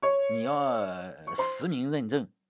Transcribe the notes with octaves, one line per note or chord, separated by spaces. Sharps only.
C#5 C#6
C#6
C5 C6